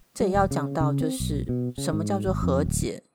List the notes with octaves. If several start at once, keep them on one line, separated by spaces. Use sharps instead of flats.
G3
E1
C#3
C#3
C4
B1
B2
C#3
G#2
G#1
F2
D1